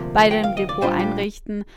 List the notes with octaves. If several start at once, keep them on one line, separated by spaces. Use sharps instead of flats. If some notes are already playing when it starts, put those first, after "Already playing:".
Already playing: D2 C3 F3 A#3
G5
F5
D#5
D5
A#2 G3 D4 F4 C5
G4